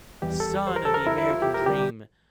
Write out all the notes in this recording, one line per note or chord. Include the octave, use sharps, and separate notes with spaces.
E2 E3 G3 G4
A4
C5
A#4
A4
A#4
E4
E4
F4
G4
A#4
D3 G3 G4